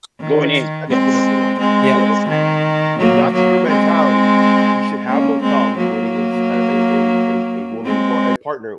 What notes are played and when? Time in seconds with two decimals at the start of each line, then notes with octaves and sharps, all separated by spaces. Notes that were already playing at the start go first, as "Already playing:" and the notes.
0.20 D#3
0.90 G#3 C4
1.59 G#3 C4
2.29 D#3
2.99 F#3 A#3
3.33 F#3 A#3
3.68 G#3 C4
5.07 A#3 C#4
5.42 G#3 C4
5.77 F#3 A#3
7.85 G#3 C4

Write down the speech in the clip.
Going in. expect to Yes. be number one. Yeah. So Yes. if Mhm. that's your mentality, you should have no problems dating a a, a, a, a woman or a partner